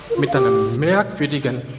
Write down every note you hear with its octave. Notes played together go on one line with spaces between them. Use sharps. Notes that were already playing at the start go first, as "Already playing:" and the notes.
A#4
F4
F#4
F5
G4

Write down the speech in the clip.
mit einem merkwürdigen